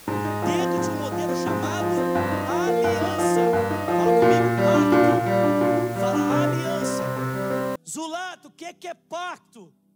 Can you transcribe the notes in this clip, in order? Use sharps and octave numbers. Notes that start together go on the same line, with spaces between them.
G#2
D#4
F3
C4
G#2
D#4
F3
C4
G#2
D#4
F3
C4
G2
D#4
F3
A#3
G2
D#4
F3
A#3
G2
D#4
F3
A#3
A#2
A#2
G3
D4
A#2
A#2
G3
D4
A#2
A#2
G3
D4
C3
C3
G3
C4
C3
C3
G3
C4